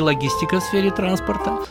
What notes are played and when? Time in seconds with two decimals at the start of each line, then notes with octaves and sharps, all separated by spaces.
0.06 A4
0.27 C5
0.43 C6
0.61 G#5
0.73 E4
0.87 G#4
1.05 E5
1.27 D#4
1.40 G4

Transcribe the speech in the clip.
логистика в сфере транспорта,